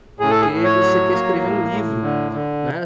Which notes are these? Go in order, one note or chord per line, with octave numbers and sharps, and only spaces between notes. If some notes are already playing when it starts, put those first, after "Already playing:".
A2 G#4
A4
G#4
A2
C#5
F#3
A#3
A2
A2
D3
D3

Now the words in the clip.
porque você quer escrever um livro, né?